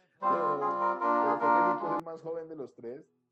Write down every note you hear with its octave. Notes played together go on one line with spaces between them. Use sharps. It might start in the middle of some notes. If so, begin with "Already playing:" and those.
G3 C4 F4 C5
G3 C4 F4 G#4
A#4
A#3 D4 F4 A#4
A#4
G4
G#4
A#3 D4 F4 A#4
G#3 D4 F4